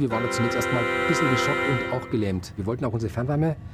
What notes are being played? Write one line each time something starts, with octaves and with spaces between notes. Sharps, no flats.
G3 C4 F4 B4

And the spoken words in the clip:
Wir waren da zunächst erst mal ein bisschen geschockt und auch gelähmt. Wir wollten auch unsere Fernwärme